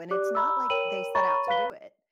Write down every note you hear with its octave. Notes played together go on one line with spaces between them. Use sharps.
G4 D5 D6 F#6
A#5 B5 E6
A#4 C#5 G5 D#7 F#7
C#5 A#5 B5 C#6 A6
B4 F5 B5 F#6 B6 G7